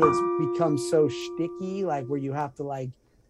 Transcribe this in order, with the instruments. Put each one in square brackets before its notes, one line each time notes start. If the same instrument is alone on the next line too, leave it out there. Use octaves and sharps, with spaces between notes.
[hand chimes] F4 [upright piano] D6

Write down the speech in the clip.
yeah. it's become so sticky like where you have to like